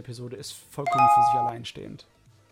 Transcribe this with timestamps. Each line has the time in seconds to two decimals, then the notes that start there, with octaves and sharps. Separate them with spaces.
0.86 F5
0.92 D#6
0.99 G#5